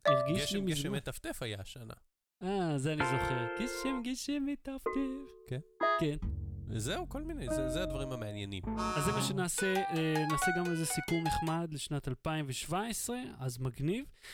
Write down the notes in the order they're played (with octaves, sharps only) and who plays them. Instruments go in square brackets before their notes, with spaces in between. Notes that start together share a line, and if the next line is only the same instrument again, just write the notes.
[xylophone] D5 E5 D6
[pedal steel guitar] F4 A4 A#4 C5
[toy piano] F#4 A4
[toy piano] F4 E5 [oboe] G#4
[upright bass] F#1 D2
[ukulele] D#4 D#5
[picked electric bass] G#1 A3
[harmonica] F#3 D#4
[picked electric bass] A1 D2 B2
C3 G#3 C#4
C#3
[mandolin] B4
G4
D4
G#5
C#4
F#5
B4
F#5
G#4
G#5
B5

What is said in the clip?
הרגיש לי גשם גשם מזמן. מטפטף היה השנה. אה, זה אני זוכר. גשם, גשם מטפטף. כן. כן. וזהו, כל מיני, זה זה הדברים המעניינים. אז זה מה שנעשה, אה, נעשה גם איזה סיכום נחמד לשנת 2017, אז מגניב.